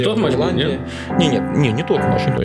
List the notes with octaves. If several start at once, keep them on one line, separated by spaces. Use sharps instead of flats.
E2 C3 F3
F2 D3 G3 C4
F2 D3 G3 C4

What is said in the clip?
тот матч был, нет? Не, нет, не, не тот матч, не